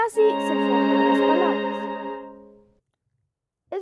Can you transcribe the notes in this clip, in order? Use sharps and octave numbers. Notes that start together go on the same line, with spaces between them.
G#3 C#4 G#4 C5 A#5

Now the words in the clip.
así se forman las palabras. Es